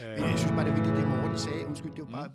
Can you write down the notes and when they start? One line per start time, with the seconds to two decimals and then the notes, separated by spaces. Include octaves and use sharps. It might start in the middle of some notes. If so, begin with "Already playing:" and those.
0.18 F#1 A2 C#3 E3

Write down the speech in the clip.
Jeg synes bare, det er vigtigt, det Morten sagde. Undskyld, det var bare, mm.